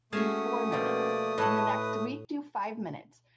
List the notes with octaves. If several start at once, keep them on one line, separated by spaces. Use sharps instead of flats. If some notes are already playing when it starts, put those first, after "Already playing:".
G#3 A3 C#4 F#4 F5 G#5 A5 D#6
B2 F3 A#3 G4 D5
A2 B4 C#5 D#5 F#5 A5